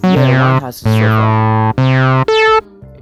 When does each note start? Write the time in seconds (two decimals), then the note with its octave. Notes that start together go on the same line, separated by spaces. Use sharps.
0.04 F#3
0.16 C3
0.86 A2
1.78 C3
2.28 A4